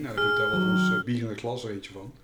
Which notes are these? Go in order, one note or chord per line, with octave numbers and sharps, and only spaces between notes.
G#4 F6
D#3 F#3